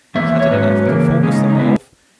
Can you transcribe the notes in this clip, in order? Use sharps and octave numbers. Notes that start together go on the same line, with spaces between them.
E2 D#3 A#3 E5
C#5
G#2 F#3 C#4 B4
C#3 E3 A#3 A#4
C#3 G#3 C#4 G#4
D#4
D#4
G#3 B3 E4